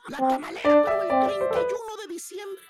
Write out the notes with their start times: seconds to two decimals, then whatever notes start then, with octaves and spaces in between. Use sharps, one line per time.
0.19 C4
0.65 D4 D5
0.87 E5
1.10 C4 D5
1.26 D5
1.41 C5
1.50 A4
1.56 B4